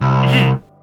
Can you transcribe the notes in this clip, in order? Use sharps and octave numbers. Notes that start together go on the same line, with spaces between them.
C2